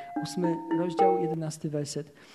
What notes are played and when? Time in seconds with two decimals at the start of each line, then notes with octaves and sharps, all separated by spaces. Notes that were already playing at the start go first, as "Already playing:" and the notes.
Already playing: F5
0.16 D4
0.44 E4
0.71 E4
0.99 A#4 G5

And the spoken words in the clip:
ósmy rozdział, jedenasty werset.